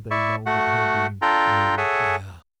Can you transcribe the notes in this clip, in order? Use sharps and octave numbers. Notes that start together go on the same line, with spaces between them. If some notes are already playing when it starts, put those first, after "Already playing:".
E4 D5 E5 C#6
A3 F#4 F#5
D4 F4 A4 G5 A#5
G#4 A4 C#5 E5 F#5 G#5